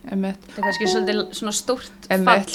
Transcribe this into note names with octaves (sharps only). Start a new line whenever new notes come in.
A#5
F#4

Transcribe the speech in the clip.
Einmitt. það er kannski svolítið svona stórt Einmitt.